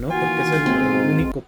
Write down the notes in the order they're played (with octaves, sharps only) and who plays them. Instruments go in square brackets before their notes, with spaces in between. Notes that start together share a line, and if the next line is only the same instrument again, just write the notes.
[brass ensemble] D#2 E3 F#4 [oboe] F4 [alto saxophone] G#5
[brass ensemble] B1 G#2 [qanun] C4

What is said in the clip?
no porque es el, único